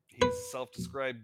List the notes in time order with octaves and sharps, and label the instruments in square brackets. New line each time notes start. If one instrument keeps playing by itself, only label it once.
[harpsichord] B4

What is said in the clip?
he's a self-described